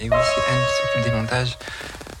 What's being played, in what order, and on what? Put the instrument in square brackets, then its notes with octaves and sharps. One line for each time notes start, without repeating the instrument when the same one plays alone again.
[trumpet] C#5 [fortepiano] D#5 C6 E6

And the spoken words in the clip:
Et oui, c'est Anne qui s'occupe des montages.